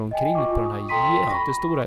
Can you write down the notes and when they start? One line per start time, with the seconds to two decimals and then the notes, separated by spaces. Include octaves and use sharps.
0.11 D#5 G5 G#5
0.35 F4 C#6 D6
0.65 D#6
0.89 A4 G5 A#5 C6 B6 D#7
1.29 B5 C#6 A#6